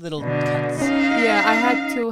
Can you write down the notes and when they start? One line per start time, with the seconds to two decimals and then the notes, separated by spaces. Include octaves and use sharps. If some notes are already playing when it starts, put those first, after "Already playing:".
0.20 B2 D3
0.81 C#4 D#4 F5